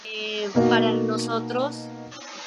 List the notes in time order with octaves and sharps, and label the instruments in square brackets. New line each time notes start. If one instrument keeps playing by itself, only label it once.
[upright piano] B2 A#3 D#4 F#4